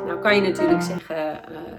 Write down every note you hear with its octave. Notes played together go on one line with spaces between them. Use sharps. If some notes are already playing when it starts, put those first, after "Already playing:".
Already playing: C2 G3
C2
D#4
F3 F4